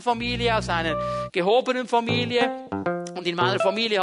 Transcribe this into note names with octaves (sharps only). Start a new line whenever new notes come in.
B1
D5
A1
C4
G2
F3
B2
E5